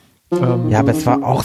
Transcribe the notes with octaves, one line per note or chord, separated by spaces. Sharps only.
F3
F3
D#3
C#3
D#3
C#3